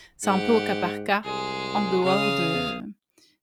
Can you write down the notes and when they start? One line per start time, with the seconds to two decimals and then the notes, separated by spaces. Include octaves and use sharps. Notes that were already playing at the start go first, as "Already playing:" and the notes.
0.24 G#2 G4 F#5
1.25 C2 G#3 G#4
2.04 C#3 F5 D#6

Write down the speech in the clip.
c'est un peu au cas par cas, en dehors de,